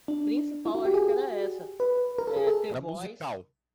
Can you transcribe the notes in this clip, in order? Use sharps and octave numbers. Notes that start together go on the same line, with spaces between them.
D4
E4
F#4
G4
G#4
B4
A#4
A4
G#4
A4